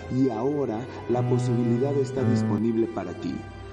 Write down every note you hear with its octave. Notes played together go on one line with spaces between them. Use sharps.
B2
A2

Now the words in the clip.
y ahora la posibilidad está disponible para ti